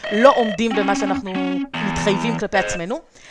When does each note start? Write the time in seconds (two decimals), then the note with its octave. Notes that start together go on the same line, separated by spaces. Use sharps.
0.04 D#5 E5
0.71 C4 C#4
1.36 C#4
1.74 E2
2.55 C5 D#5